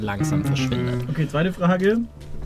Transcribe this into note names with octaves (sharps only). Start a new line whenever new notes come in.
D#3
D3
C#3
C3
B2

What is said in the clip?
langsam verschwindet. Okay, zweite Frage.